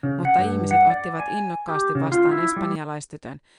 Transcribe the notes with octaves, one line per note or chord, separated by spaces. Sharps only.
C#3
F#5
G2
F#5
D5
G#5
G4
C#3
F4
E4
G3